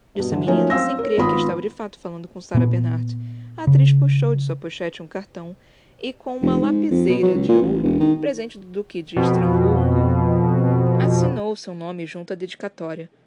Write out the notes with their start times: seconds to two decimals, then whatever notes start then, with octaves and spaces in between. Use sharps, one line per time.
0.15 G2 B2
0.32 D3 E3
0.46 F3 F#3 A3 A#3 C#4 D#4
0.70 C4 F5 E6 A#6
0.99 A#4 C#5
1.17 G#1 B3 F4 B5 D#6
2.54 A#2 B3
3.67 C#3
6.42 F1
6.62 G#2
6.91 F2
7.09 B2
7.23 F#3
7.35 C#2
7.49 A#2
7.62 A1
7.83 E1
8.00 D#3
9.16 F2 B2